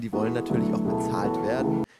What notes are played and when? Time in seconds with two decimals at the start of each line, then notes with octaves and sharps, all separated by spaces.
0.13 E3 G#3 B3 F#4 A4
0.49 D2 D3 F#3 B3 E4
0.85 C#2 B2 A3 E4 A4
1.22 E3 B3 F#4 A4 C#5
1.58 C#2 C#3 E3 A3